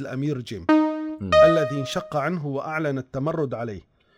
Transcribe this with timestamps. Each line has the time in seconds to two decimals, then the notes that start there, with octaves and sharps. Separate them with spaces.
0.69 D#4
1.32 D#5